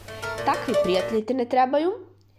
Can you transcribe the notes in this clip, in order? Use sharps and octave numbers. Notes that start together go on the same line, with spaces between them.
A3
A3 A#4
A#2
A#2 C5
A3
D5
A3
D#5
A#2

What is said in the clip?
Takvi prijatelji te ne trebaju.